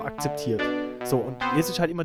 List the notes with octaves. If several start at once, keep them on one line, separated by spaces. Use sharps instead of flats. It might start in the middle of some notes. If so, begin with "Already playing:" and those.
Already playing: A3
D3
B2 D4 D5
B2
B3 C4 C5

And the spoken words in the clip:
akzeptiert. So, und jetzt ist halt immer